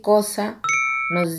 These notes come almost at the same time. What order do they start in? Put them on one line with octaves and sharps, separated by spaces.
E6 C#7 D7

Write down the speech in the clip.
cosa nos